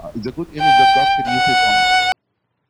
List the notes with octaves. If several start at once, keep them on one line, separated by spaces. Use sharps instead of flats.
G5
F#5